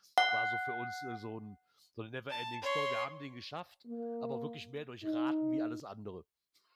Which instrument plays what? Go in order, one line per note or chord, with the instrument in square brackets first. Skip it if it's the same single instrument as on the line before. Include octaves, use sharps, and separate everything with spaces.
[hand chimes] F#5
[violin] A5
C#5 C6
[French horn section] A#3
D#4